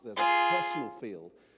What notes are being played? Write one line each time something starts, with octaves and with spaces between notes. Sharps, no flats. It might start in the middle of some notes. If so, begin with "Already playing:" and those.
F4 G#4